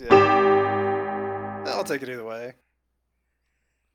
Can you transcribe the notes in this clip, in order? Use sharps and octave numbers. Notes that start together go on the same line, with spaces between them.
G#1 G4 D6 E7